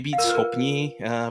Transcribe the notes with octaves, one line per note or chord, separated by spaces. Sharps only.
F5
A#4
F4
B4
A#4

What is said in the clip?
být schopni eh,